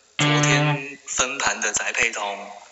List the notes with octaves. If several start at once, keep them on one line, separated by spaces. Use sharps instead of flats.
D3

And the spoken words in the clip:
昨天分盘的宅配通，